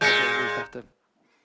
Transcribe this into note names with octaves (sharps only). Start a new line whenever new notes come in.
A#2 G#3 G6 C#7